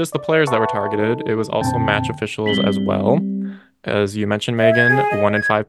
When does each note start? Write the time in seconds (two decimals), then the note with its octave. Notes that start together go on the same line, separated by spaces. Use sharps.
0.12 D5
0.47 B4 E5 F#5 A5 C#6
0.95 D#4 A4
1.60 F2 A#2 D3 C4 G5 A5
2.46 G3 C4 B6 F#7 G7
4.58 E5
4.73 G#6
4.89 G#4
5.11 D#5
5.34 G#6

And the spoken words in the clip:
just the players that were targeted; it was also match officials as well. As you mentioned, Megan, one in five